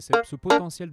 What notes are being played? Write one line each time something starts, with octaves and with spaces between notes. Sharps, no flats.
A#3
A#3 D4